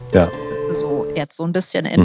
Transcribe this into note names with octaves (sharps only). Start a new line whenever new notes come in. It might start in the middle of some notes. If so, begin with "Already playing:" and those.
Already playing: B2
A4 C5
D3
D2